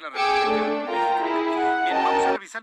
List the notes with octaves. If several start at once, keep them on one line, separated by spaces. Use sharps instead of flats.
G#4 G5 D6 E6 G#6 C#7
A3 D4
F4 A#4 G5 A#5
E4 G#4
F#5
C#4 F#4 A#4 D#5 G5 A5